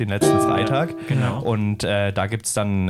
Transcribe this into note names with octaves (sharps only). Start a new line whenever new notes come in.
E4 G4 D#5